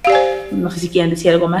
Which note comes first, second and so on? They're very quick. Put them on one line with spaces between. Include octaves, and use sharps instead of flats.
F5 G4 D5 G#5 C5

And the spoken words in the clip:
No sé si quieren decir algo más.